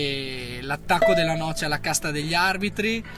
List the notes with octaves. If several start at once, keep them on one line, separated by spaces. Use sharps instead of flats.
E5